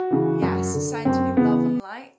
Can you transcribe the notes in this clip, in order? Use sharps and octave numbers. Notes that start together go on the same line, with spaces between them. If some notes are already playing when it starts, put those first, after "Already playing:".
Already playing: F#4
C#3 E3
F#2
D3
F#2 C4
C#3 E3 B3